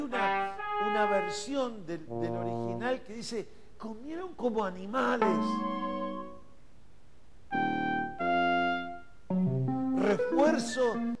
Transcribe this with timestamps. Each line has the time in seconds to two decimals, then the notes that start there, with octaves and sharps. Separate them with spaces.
0.12 G3
0.57 G#4
2.09 A#2
5.22 G3 A3 B3 D#4 F#4 C#5 C6
7.53 D#1 G5
8.20 F2 F5
9.30 F#3
9.46 C3
9.68 C4
10.05 A4
10.19 B4
10.32 E4
10.47 A#3
10.68 A6
10.94 A#3